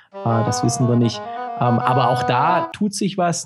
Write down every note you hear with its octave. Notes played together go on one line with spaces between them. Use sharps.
G3
G#3
B3
A#3
A3
G#3
G#3
G#3
A#3
B3
A#3
B3
B3
E4